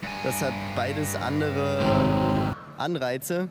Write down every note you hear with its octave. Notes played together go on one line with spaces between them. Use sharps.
G2 G#5
G#1 F2 G#2 C3 F#3 C4